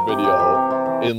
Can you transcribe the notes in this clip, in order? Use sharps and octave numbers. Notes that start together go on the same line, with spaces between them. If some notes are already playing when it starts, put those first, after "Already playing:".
Already playing: F3 A#4
C3 G4
C3 G4
E3 G4
C3
C3
E3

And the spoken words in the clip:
video in